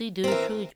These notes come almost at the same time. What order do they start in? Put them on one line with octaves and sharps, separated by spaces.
C4 A#4 E3